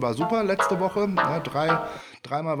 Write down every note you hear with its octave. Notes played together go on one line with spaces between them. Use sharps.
A3 F5
G#4 A#4 B4 C#5 E5 A#5
C4 D4 E4 G#4 C5 A#5
G#2 A#3 A#4 E5 G5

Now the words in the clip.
war super letzte Woche. Ne, drei, dreimal